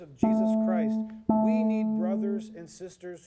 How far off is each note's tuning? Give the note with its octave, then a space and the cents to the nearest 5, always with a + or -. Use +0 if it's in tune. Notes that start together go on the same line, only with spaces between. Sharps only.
A3 -5
A3 -20